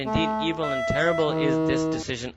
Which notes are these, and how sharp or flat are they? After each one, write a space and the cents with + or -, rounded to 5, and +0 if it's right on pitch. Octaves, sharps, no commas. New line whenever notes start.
A3 -20
E5 +10
D#3 +40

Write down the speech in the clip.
indeed evil and terrible is this decision